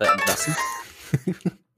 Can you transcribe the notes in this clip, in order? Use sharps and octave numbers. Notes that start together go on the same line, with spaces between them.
D5 F5 A#5 E6
C#5 A5
E5
A#5 C6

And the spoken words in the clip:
er entlassen.